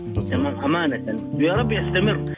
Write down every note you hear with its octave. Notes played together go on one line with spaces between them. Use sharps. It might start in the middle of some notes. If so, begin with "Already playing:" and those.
Already playing: F3
G2
D4
A#3
C3
D4
D3
D2
F3
D3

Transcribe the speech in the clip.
تمام أمانة. يا رب يستمر